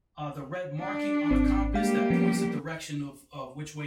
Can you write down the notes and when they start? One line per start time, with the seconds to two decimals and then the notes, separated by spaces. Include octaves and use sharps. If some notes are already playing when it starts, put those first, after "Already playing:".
0.79 D4
1.31 G#1 C4
1.74 G3 G#3 A#3 G4 F5
2.10 F3 B3 C#4